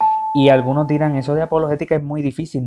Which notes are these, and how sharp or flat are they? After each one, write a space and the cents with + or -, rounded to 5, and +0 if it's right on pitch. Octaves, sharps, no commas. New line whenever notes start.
A5 -15